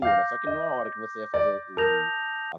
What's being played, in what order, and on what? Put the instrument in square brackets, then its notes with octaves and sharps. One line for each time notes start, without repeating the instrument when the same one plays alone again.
[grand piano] F5 [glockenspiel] D6 G6 A#6
[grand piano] D#5
D5
[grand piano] A#4 [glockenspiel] A5 D#6 G6 A#6 F7